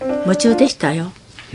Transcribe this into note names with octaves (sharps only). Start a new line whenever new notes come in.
C4
D4
D4
F4